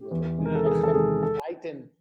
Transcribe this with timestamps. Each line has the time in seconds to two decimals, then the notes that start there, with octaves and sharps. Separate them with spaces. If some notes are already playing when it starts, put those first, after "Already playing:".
Already playing: G4
0.11 E2
0.38 C3 D#3 G#3
0.45 A#4
0.55 A4
0.66 E2 G#4
0.83 A4
0.94 C3 D#3 G#3 G#4
1.23 A4